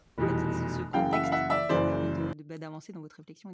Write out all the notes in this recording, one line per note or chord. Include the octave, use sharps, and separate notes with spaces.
F1 E2 B2 G3
F#1 F#2 C#3 E3 F5 G5
E5 F#5
F5
E5 F#5
D5 E5
F#1 F#2 C#3 E3 C5 D5